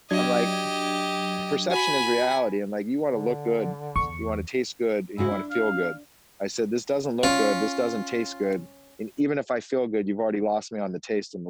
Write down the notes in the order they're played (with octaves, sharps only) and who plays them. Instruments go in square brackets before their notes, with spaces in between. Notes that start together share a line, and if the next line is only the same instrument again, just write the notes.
[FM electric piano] F#3 D4 G#6 [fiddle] G4 D#5
[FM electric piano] F#4 [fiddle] G#5 B5
[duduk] D3
[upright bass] E2 [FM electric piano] C#6
[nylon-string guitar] G#2 C#3 F#4 [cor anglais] E4
[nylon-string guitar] D4
[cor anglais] F5
[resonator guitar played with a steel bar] C#4 [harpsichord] F4